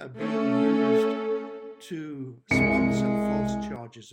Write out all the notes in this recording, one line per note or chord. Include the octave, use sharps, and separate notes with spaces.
A3 C#4 A4
C2 G#3 C#7